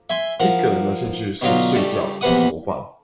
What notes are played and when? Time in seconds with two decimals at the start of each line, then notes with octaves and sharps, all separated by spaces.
0.10 E5 G#5 C6
0.40 F3 A#4 F#5
1.41 B2 D3 F#3 D#4 F4
1.75 C#2 G3 A3
2.21 A#1 E2 C3 B4 F#5 D#6